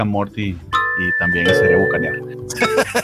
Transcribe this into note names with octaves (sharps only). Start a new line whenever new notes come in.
B4 C6 D#6 E6 A6
B2 D3 A#4 C#5
A4 E6 C#7